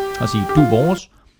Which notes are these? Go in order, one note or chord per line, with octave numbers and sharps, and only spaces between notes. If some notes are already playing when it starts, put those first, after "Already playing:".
Already playing: G4
G4
F4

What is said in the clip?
og sige, du er vores,